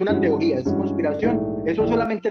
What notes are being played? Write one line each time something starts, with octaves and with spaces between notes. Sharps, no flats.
G2 E3 G#3 C#4 F#4
G2 E3 G#3 C#4 F#4
A#1 G#2 E3 A3
A#1 E3 A3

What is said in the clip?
una teoría, es conspiración. Eso solamente